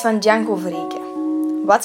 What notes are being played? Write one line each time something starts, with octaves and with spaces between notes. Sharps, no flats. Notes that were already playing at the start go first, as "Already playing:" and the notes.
Already playing: C#5 F5 G#5 B5
D#4
F#4 C#5 F#5 C#6
D#4